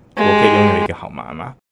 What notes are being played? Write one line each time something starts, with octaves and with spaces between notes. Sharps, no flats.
G#3 G4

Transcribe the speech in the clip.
我可以拥有一个好妈妈，